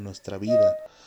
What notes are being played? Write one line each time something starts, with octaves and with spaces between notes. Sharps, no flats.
D#5